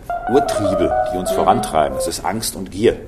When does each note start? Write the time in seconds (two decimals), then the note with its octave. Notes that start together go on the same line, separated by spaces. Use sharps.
0.10 F5
0.27 F#5
0.36 F5
0.46 E5
0.55 D#5
0.64 D5
0.73 D#5
0.81 E5
0.91 F#5
1.26 E5
1.36 F5
1.55 F#5
1.90 C5